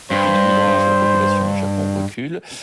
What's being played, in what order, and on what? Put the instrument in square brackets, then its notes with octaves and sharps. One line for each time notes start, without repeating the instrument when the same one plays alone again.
[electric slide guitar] G2 [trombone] C5